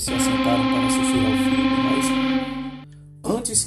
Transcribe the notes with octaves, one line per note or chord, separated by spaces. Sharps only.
C4 C#4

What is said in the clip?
se assentaram para assistir ao filme, mas antes